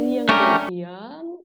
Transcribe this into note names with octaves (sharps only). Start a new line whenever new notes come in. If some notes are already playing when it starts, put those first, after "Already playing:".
Already playing: D4 D5
A3 C#4 G4 A#4